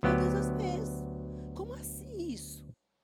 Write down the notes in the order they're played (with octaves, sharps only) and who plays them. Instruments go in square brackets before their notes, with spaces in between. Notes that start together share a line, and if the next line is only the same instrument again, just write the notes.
[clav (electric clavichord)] D2 F#3 B3 G4